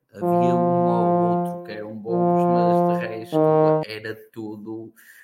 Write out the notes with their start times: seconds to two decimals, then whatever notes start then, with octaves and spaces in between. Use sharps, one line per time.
0.23 F3
2.10 F3
3.34 D#3